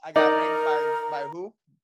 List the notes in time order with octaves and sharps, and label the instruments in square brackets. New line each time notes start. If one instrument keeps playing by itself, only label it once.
[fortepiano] D#4 D5 [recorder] A#4 [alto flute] A#5